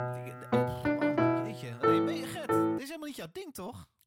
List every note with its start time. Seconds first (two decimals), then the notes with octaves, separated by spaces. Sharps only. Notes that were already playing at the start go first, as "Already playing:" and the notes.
Already playing: B2
0.52 B2 B3
0.85 D4
1.01 D4
1.18 B2 E4
1.83 A2 E3 A4
2.49 A2 E3 A4